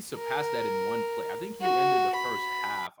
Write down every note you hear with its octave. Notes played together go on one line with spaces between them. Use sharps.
A#4
F#4
B5